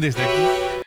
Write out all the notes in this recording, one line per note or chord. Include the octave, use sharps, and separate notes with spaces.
F#4 G4 B4 C#5 E5 G5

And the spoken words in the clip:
desde aquí,